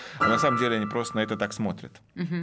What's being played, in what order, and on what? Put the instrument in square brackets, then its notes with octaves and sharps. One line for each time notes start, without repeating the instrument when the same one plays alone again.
[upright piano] D6 E6 F6 B6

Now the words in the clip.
а на самом деле они просто на это так смотрят.